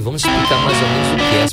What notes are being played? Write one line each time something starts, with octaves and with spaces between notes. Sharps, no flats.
C4 E4
D2 C6
A#3 F#4
B3 D4